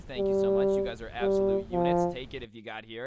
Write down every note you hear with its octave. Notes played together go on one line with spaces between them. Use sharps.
G3
G3
F3